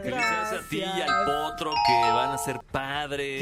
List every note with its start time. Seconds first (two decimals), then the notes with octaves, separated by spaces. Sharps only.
0.19 E6 A6 A#6 C#7 E7
1.07 F5 D#6 E6 G6
1.72 G#5 A#5
1.85 F5 G#5 A#5
2.03 A4 A5 E6